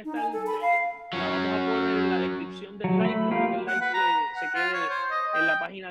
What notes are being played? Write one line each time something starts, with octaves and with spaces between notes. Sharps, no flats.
D#4
G#5
A4
B5
F5
F#3 C#4
F#3
A3 B5
A#3 F4 G4 F5
F#5
B4
A#5
F#5
F4
C#5
C5
D#5
G5